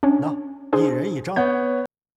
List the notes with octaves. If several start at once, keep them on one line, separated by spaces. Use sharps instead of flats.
C#4 D4
D4 G#4 C5
B3 C#5 F#5 G6